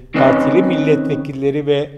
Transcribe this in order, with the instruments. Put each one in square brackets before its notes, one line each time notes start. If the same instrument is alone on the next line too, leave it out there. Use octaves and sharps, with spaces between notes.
[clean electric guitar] D#3 C4 C#4 B4 D#5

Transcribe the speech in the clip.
partili milletvekilleri ve